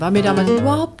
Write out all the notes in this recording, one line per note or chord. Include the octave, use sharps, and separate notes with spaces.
C3
C#3
F#3
A#3
G#2